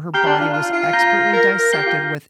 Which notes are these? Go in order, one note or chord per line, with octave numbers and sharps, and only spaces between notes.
G4 A#5 F6 C7 G7
D4
F4
F4
F4
A#5 G6 A#6 G7
A#4
A#4
G4 G6 C7 G7
F4